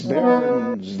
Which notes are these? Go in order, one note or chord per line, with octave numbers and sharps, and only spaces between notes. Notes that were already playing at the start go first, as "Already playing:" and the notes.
F#3
D#4
B3